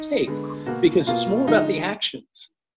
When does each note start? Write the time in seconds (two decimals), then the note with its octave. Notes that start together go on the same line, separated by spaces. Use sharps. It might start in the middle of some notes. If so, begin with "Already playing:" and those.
Already playing: D#4
0.27 D3 G#3 B3
0.66 B2 A#3 F#4
1.07 B2 A#3 F4
1.47 D3 F3 G#3 D#4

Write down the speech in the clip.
take because it's more about the actions